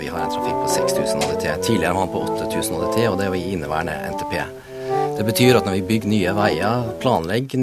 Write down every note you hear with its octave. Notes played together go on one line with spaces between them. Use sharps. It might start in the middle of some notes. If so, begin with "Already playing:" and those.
Already playing: B3
D4 G4
C3 F#4
F#3 F#4
B4
C5
A3 D5
E5
F#2 F#5
E5
F#2 C5
B4
E3
A3
B4
A2 A4
A2 B4
A3 C5
C4
B2
B2
G3
D4
C3
C3
D3 G4
F#3
F#2 G4
F#2
C3
E3
G4
B3 F#4
F#4
E2
F#4
A3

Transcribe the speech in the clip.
vi har en trafikk på 6000 ÅDT. Tidligere var den på 8000 ÅDT, og det er jo i inneværende NTP. Det betyr at når vi bygger nye veier, planlegger